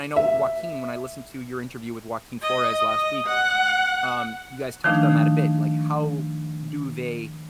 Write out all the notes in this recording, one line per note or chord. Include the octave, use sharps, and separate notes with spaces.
E5
D#5
D#5
F#5
D#3 F3 A3 D4 D#4